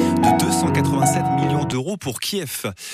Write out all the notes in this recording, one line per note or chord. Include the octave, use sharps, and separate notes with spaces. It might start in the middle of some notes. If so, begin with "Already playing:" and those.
Already playing: F#2 E3 B3 E4
G#5
F#5
F#2 C#3 E3
F#5
F#2 C#3 E3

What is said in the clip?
de 287 millions d'euros pour Kiev.